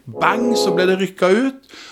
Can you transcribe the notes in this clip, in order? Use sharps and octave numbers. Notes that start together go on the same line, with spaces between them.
C#3 G#3 C4 F4 G#4 B4